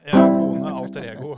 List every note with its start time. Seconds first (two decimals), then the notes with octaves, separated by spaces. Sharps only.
0.13 G3 C4 E4